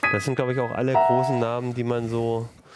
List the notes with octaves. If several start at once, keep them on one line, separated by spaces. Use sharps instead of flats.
D#6 G#6 B6 D#7
E5 F#5 A#5